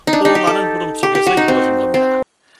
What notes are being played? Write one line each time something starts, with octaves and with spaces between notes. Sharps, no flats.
D#4
D4
D#4
G4
A4
G4
G4
F#4
D#4
C4
C4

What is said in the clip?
호응하는 흐름 속에서 이루어진 겁니다.